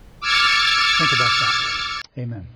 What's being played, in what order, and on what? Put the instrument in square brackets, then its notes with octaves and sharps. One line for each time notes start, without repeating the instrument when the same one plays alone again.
[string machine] D6 E6 F6 G#6 A6 C#7